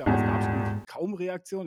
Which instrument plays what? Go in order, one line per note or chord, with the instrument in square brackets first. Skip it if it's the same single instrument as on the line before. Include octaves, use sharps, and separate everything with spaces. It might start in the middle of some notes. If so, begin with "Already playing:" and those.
[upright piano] D#1 E2 [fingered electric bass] G#2